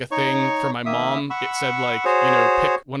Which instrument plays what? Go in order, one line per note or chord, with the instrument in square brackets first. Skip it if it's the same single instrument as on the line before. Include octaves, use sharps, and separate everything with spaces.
[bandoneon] D#4 C#5 C#6
D#3 A#3 E5 D#6
F#5 B5 C#6 E6
F#4 G#4 C5 C#5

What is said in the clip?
a thing for my mom. It said like, you know, pick one